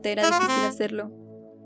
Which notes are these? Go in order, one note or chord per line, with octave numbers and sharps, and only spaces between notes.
E4
F4
F#4
C4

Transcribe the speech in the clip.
te era difícil hacerlo.